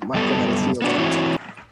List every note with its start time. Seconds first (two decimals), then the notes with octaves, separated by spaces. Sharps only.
0.14 F#2 G3 B3 A4
0.82 B3 D4 F#4
0.98 E3 C4 E4 F#4 C#5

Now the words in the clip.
más que merecido para él.